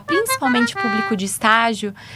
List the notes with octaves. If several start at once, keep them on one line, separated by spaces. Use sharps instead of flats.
D5
C#5
C5
B4
A4
A#4
G4